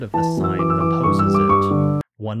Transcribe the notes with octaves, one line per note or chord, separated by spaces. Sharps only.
E3 A5
F#2
E6
E3 D6
E6
E3 D6
G2 C#6
E6
G3
D6
G2 C#6
D3